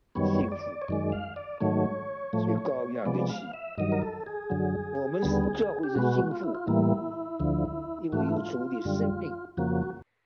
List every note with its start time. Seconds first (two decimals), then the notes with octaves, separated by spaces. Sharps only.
0.15 F#2 D#3 G3 B3 C#5
0.52 D5
0.82 C#5
0.88 F#2 D#3 G#3 D5
1.12 F5
1.36 D5
1.60 G#2 D#3 F#3 A3 C#5
2.33 A2 F3 A3
2.95 C#5
3.05 C3 F3 G#3 B3 D5
3.30 F5
3.53 E5
3.78 G2 D#3 F#3 D#5
3.92 A#4
4.02 A4
4.26 G#4
4.50 F#2 D3 F#3
5.22 D#2 D3 G3 B3
5.83 G4
5.95 B2 G#3 B3 F#4
6.31 F4
6.44 E4
6.55 F4
6.67 A2 E3 G3 A#3 E4
7.40 D2 D3 F3
8.12 G#2 E3 A3 F#4
8.21 F4
8.29 E4
8.37 F4
8.85 F#2 D3 G3
9.57 F2 C#3 F3 A#3 F#4